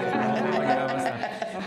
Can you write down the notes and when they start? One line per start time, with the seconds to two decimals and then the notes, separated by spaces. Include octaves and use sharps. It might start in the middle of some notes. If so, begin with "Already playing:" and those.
Already playing: C3 F#3 F#5
0.14 A3
0.28 F#5
0.40 F#3
0.56 E5
0.66 C4 F#5
0.93 C4